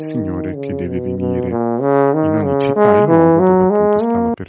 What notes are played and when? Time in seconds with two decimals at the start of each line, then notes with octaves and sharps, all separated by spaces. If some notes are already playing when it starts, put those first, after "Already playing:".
Already playing: D#3
0.55 C#3
0.88 B2
1.19 B2
1.51 A#2
1.81 C#3
2.14 D#3
2.45 C#3
2.76 G#3
3.08 E3
3.40 F#3
3.70 G#3
4.02 A#3